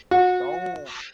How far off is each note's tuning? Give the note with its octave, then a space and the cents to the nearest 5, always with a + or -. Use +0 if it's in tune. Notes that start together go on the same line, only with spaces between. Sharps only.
F#4 -30